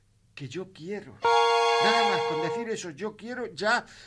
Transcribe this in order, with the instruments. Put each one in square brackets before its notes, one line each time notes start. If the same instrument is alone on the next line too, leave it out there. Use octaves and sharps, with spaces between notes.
[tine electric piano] A#4 [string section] F5 G#5 C#6